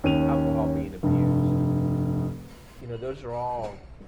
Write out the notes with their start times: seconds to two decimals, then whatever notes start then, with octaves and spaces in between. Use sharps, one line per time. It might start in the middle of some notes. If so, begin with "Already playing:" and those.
0.04 D#2 C#4 C#5 D#7 F7
1.03 F1 G2